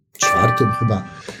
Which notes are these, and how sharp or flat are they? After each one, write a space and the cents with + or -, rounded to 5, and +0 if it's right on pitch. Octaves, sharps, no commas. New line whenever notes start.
G4 +0 D5 +0